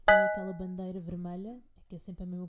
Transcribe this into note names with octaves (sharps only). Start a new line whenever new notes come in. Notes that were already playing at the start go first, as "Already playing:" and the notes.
D#5 G#5 F#6 B6